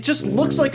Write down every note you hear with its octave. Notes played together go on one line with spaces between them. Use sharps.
C#2